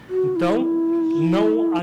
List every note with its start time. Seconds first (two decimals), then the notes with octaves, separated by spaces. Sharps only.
0.09 F#4
0.36 E4